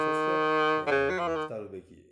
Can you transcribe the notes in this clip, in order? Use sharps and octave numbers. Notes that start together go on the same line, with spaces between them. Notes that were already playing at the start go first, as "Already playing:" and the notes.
Already playing: D#3
D3
C#3
F#3
F3
E3
D#3